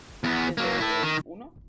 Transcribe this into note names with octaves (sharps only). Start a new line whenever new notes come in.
E2 B3
F#3 A#3
E4 A4
D#3